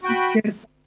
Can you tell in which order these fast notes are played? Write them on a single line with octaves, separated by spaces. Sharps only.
F#4 G5 B5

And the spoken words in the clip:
Die kerk